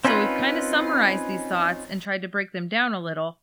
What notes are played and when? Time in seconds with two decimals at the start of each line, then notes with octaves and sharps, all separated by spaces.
0.05 C4 C#4 D#4 F4 B4